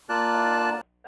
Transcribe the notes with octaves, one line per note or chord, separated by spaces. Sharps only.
A#3 F4 D5 A5 F#6